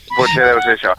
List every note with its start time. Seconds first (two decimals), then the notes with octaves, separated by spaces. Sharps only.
0.10 B5
0.25 A#5
0.40 F#5
0.55 F#5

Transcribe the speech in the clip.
potser deu ser això.